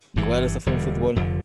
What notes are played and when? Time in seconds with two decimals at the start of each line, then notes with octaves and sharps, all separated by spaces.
0.16 G1 G2 E3
0.66 E1 E2 D3 G3
1.16 F1 F2 D3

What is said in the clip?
Igual, esto fue un fútbol.